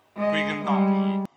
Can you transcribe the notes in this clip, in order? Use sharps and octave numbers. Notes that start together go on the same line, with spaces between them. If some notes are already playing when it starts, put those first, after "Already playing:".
G#3 D#5
G3 G#3